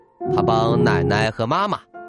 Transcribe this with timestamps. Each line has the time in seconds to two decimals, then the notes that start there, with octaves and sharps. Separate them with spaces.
0.20 F4
0.25 F2 C#3 F3 F#4
0.61 F#4
0.68 F2 C#3 F3 G#4
1.11 C#3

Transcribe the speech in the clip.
他帮奶奶和妈妈